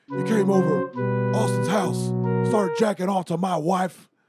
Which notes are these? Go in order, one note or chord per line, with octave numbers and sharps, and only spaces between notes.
C#3 F#3 B4
C5
B2 G3 B4
B2 F#3
A#4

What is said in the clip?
you came over Austin's house, started jacking off to my wife,